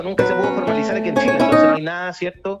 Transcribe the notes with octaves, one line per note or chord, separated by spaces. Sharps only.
F#3 B4
C#4
A3
A3
C#4 C#5
C#5
C#4 E4
D#4